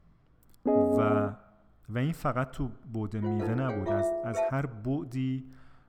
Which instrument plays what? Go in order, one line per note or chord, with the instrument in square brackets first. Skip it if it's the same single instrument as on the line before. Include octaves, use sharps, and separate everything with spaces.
[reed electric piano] B3 C#4 G#4 D#5
[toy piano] F4 C5 F#5
D#4 E4 A4 B4 C5 F5
G#4 C5 C#5 F5 G5
F4 E5 F5 A#5 D6
E5
G4 B4 C5 E5 F5 A5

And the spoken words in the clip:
و و این فقط تو بود میوه نبود. از, از هر بعدی